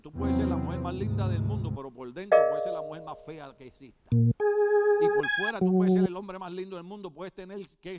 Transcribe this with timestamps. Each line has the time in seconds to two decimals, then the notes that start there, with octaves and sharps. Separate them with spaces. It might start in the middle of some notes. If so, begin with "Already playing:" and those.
0.16 E2 C3 F#3 C4
0.94 D2 G#2 C3
2.32 G#4 A#4 D5 D#5 F5
4.12 A#2
4.40 G#4
5.23 G#5
5.61 F#3